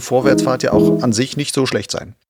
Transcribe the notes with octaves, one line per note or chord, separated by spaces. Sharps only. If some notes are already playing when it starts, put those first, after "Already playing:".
E3 G#3 D#4
E3 G#3 D#4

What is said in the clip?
Vorwärtsfahrt ja auch an sich nicht so schlecht sein.